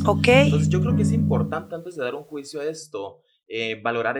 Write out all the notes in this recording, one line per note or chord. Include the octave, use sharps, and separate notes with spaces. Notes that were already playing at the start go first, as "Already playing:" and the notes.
Already playing: F#2 D#3 G#3 C#4
F#2 D#3 G#3 C#4
F#2 D#3 G#3 C#4